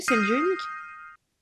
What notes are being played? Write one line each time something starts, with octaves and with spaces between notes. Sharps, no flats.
D#6 F6 G6 A#6 C7 D#7